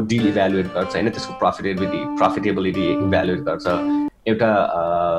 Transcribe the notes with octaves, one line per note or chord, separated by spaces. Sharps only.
D3
F3
D4
C4
C4
D4
D4
F4
D4